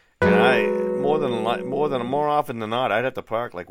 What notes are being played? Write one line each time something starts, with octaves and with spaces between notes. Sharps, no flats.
F#3 G#3 B4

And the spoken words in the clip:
And I more than more than more often than not, I'd have to park like